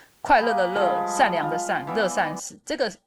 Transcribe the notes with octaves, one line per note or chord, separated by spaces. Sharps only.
A#3 G#4 B4
F3 G3 G#3 B4
F4
E3 B3 D5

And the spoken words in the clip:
快乐的乐，善良的善，乐善寺这个。